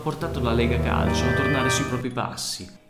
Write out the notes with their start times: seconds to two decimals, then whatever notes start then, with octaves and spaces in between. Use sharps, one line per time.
0.20 D#2 G#2 C3 E3
1.06 D#4 G4 D5